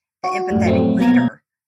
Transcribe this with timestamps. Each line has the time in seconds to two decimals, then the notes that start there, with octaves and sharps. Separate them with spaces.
0.24 F#4
0.50 F#2 A2 G3
0.65 F3 F#3 A3 C4
0.99 B2 A#3 A#5 G#6